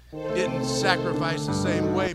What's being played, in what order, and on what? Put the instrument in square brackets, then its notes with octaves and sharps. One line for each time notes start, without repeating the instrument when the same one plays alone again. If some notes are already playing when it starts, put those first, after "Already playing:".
[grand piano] D#3 [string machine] A4 C5
[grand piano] A3
C3
C3
D#3
A3
D3
A3
G2
[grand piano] D#4 [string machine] F#4 A4
[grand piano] D3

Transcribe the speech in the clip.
didn't sacrifice the same way